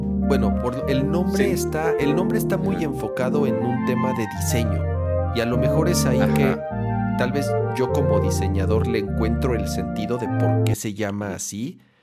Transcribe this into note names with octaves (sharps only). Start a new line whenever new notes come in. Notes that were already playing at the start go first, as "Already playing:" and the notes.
Already playing: D2 C3 G3 A#3
D5 F5
F5
C5 D#5
D#5
D#2 D#3 G3 A#3 A#4 D5
G4
G4
F4
F4
G4
F4 A4
C2 C3 D#3 A#3 G4 A#4
F4 A4
F4
F4
G4
D5
C5
G2 F3 A3 C4 G4 A#4
G4 A#4
A4 C5
G5 A#5
A5 C6
A5 C6
C6
G5 A#5
F2 C3 D#3 F5 A5
D#5 G5
D5 F5
A#4 D5
F5
C5 D#5
G5
D5 F5
D#2 D3 A3 C4 C5 D#5
A#4 D5
A4 C5
G4 A#4
G4 A#4
D#5 G5
A1 A2 G3 A#3 F5 A5
G5
F5 A5
D5 F5
A4
G4 A#4
F2 D3 F3 A4 C5
A#4
A4 C5
G4 A#4
G4
F4
A4
G4
D2 D3 F3 A#3 D5 F5
A5
A2 A3 C4 D#5 G5
G4
F4 A4